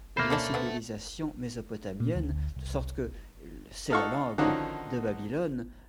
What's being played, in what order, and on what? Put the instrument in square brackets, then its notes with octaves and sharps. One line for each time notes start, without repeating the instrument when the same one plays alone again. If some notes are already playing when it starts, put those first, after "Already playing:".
[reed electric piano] D2 B2 B5 [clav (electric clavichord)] A#3 C5 [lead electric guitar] A4 E5
[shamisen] F3 C#4 D4
D3 B3 C4
[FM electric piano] A#2
D2
C2
[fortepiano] D#4 F4 A4 F5 F#5 C#6
D3 D#3 F3 C#4 D#4 F#4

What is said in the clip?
la civilisation mésopotamienne, de sorte que c'est la langue de Babylone